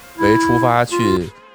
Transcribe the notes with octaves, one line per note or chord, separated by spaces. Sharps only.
E4
F4